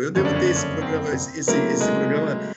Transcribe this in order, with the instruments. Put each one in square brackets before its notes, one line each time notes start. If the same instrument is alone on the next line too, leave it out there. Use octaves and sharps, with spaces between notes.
[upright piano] F#1 F2 D3 [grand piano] C#4
[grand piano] D4
C#4
D4
C#4
C4
[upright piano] C#3 F#3 A3 C4 E4 [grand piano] A#3
[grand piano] G#3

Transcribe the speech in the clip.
Eu devo ter esse programa, esse, esse programa